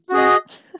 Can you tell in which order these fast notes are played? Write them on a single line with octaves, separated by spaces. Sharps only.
F#4 G#4 D#5